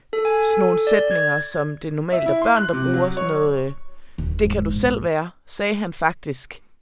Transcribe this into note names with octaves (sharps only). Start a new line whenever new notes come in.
A4
G#5
A4
D5
G#6
E5
E4
C6
F#6
C3
F#3
C#5
D#1 D#2
G#2
A#1 A#3